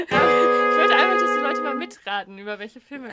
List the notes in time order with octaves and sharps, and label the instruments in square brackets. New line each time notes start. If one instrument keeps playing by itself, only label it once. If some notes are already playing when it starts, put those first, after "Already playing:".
[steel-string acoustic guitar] B3 C5 D5 [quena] G#4